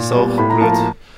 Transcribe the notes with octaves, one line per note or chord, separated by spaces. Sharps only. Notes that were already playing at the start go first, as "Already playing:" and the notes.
Already playing: A#2
G3 B3
A2 B5
A#5
F3 A#3 A5
A#5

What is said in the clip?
Ist auch blöd.